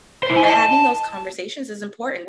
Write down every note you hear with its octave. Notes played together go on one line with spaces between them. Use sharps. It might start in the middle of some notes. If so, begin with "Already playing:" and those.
C5
E4
G#5
D#5
A5